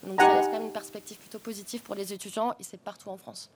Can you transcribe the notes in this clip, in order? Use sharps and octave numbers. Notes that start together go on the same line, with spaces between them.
D#4 G4 F#5 G#5 A#5